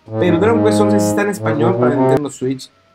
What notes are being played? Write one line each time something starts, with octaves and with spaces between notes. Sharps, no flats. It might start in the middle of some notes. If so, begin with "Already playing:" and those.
A2
G#2
G2
G#2
A2
A#2
B2
C3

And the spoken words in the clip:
pero Dragon Quest 11 sí está en español para Nintendo Switch,